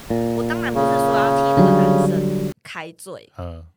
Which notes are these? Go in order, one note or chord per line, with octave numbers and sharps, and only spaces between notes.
A#2
C#3
D3 F#3 G3